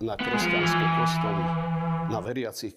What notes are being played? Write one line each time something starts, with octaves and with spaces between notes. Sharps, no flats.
B3
G#3
F3
E3
E3